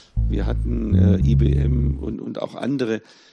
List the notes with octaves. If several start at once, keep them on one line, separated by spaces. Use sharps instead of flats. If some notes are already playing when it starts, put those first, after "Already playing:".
A1
F#2
C#2